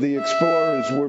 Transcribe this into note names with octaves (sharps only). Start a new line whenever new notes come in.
E5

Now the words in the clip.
the explorers were